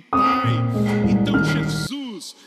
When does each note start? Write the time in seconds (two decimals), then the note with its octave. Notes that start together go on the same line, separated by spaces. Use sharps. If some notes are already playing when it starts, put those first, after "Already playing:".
0.13 C4 D#6
0.44 A#2
0.74 G#3
1.03 C2
1.34 D#3 F6